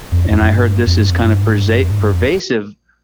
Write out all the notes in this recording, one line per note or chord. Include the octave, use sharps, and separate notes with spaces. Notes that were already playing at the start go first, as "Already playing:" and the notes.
F2
F2
F2
G2
F2
G2
F2
G2
G#2
G2
F2
G#2
G2
F2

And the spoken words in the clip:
and I heard this is kind of persa- pervasive